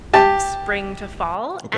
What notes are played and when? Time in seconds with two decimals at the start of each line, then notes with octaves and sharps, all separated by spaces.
0.13 G4 A5